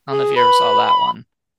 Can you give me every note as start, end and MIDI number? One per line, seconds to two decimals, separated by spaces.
0.11 0.34 68
0.36 0.91 71
0.36 1.09 83